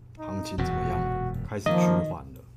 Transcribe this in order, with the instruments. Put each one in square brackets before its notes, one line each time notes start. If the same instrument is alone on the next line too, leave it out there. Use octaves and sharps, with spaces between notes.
[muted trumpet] D#4
[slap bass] E1 F#2 A#2 [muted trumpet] F#4
[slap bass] D#3 [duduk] F3 [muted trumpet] A#3 [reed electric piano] D#5